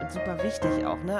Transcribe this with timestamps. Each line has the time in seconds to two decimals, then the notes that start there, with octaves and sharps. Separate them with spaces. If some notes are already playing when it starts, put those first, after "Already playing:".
Already playing: D#2 D#3 F5
0.16 D#5
0.39 C#5
0.62 D#2 D#3 C5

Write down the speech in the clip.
super wichtig auch, ne?